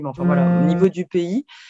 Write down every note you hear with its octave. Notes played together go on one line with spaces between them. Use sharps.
F3